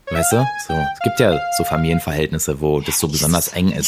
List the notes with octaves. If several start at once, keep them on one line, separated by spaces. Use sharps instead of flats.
C#5
E5
F5
G5
G#5
G5
F5
F5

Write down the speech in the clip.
Weißt du? So. Es gibt ja so Familienverhältnisse, wo das so besonders eng ist.